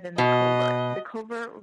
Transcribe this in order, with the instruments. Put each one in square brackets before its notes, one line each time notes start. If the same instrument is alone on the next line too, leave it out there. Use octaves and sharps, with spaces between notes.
[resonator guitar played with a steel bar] B2 [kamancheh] D#5